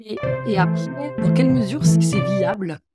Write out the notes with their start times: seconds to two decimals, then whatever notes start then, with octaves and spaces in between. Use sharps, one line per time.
0.17 D5
0.23 C3 C5
0.55 E3 A3
0.86 C3
1.18 E3 A3
1.50 C3
1.81 E3 A3
2.12 C3 D5